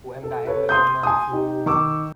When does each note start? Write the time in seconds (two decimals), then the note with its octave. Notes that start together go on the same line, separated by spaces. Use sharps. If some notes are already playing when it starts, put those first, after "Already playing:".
0.23 A4
0.45 A4 B4 C#5
0.69 C6 D#6 G6
1.03 G#5 C6 D#6
1.32 D#4 G4
1.66 D#3 C#6 D6 E6